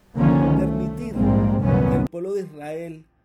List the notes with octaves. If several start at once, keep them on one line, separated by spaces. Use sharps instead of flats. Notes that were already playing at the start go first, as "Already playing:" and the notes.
C2 D3 D#3 F3 A#3 C#4
A3
A#1 G#2 G3 G#3 A#3 C4
C2 F#2 A#2 D#3 B3 C#4